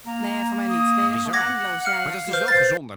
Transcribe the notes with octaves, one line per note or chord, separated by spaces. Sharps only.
A#3 A#5
D#6
F#5 D6 G#6 A#6
F5 F6 C#7
B4 C5 F6 G6
C5 A6 C7